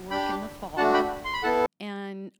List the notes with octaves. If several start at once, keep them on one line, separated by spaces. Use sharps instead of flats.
D4 G4 G5 B5
A3 D4 F#4 F#5 A5
G5 B5
C6
B5
B3 E4 A4 F#5 A5